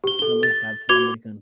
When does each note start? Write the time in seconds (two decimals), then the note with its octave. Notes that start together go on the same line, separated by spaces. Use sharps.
0.04 G4 G7
0.19 A4 G7
0.43 A6
0.89 F#4 D6 G#6 F7 G7